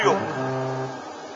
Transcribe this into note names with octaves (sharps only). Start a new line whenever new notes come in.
C#3
G3
A2
D#3
C3